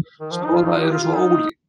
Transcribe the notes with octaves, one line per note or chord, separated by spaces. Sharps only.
D#3
F3
D#4
F4
D#4
F4
G4
F4
F4
D#4